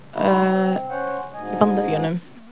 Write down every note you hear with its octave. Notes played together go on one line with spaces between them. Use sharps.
G3 G#3 D#4 E4 F#4
C4
C#4 C5 C#5 F#5
D2 G#2 D#5 G#5